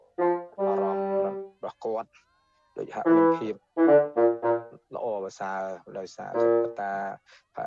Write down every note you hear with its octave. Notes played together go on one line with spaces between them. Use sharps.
F3
G3
E3
E3
D3
A#2
A#2
A#2